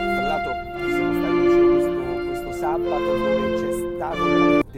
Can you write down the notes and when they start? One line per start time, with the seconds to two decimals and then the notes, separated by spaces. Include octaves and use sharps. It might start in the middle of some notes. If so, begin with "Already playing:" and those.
Already playing: G3 F4 F5
0.75 F3 D4 F4 F5
1.17 D5
1.59 D5
2.01 F5
2.43 F3 A3 F4
2.85 C5
4.10 D3 F3 D4 D5